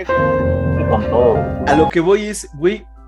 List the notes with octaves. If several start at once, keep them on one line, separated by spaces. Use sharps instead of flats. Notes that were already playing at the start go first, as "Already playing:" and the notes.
C5
F2 D#3 A#3
F1
F2 D#3 A#3
D5
D2 C5
D5
C3 G3 C4
D#5
D2 F5
C3 G3 C4
G#5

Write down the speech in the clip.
es el con todo, güey. A lo que voy es, güey,